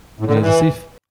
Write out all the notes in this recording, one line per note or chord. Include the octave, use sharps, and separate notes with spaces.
A2
D3
D#3
E3